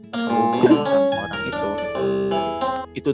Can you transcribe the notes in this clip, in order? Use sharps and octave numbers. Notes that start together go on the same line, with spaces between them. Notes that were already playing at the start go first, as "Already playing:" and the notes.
A#3
A#2
B2
D3
C#4
G#5
A#4
D4
D5
C2
E3
C4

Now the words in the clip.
atau hubungan sama orang itu itu